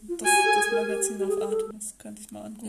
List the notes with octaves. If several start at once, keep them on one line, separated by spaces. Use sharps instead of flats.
F4
F#4 G#5
G4
A4
G#4
A#4
G4
G4
G#4
A4
A4